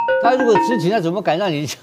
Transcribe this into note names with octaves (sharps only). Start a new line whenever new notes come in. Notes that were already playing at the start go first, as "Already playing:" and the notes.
Already playing: A#5
C5
D4
D4
E4 A#5
E4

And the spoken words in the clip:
他如果知情，他怎么敢让你？